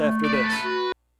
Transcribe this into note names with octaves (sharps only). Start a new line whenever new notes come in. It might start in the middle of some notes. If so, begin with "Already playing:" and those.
Already playing: A3
D5
B4
A4
B4
F#4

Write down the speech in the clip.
after this.